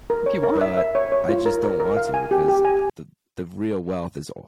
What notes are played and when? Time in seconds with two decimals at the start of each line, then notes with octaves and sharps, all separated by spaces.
0.10 A#4
0.26 C#5
0.43 A#4
0.61 E5
0.77 E5
0.95 C#5
1.12 C#5
1.29 F4
1.46 A#4
1.63 A#4
1.80 A#4
1.97 F5
2.14 G#5
2.31 G4
2.49 G4
2.65 G#5